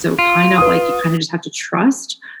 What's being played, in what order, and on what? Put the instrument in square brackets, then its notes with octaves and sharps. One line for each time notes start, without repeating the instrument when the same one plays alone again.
[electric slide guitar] F4
[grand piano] B4 D#6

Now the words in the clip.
So kind of like you kind of just have to trust